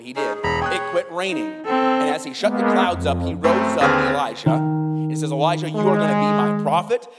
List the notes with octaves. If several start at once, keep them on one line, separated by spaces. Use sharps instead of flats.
C#4 D#4 G#4
E1 A#5 B5
C#5 G5 D#6 F#6
D#4
C4 A4
G#3 A#3 B3
F2
F#2 A3 C4
D#2 D3 C4 G#4 B4 F6
D#3
G#3